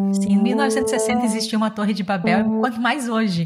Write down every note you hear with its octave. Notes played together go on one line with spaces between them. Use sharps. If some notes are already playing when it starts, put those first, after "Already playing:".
Already playing: G3
A3
A3
B3
A3
A3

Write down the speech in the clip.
Sim, em 1960 existia uma torre de Babel, quanto mais hoje.